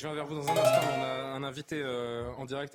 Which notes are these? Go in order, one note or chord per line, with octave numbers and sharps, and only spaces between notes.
G#4
D#5
E5
F5
A#4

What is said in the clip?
Je viens vers vous dans un instant, mais on a un invité euh, en direct